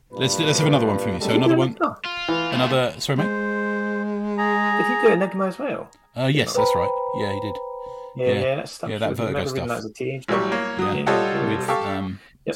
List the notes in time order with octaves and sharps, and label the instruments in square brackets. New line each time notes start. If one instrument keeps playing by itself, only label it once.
[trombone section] G2 A#2 B4
F#2 G3 G#3 A4
[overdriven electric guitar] F4
[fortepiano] E3
[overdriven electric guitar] A3 F4
[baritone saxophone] G#3 [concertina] C5
[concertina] G#4 A#5
[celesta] B4 C5 G5 A#5 B5
[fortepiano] A1 F#3 G3 C#6
A#3 C#5
F#3 D#6
G3 F4 A4 C#5 D#5 F#5
G4 A4 F5 C#6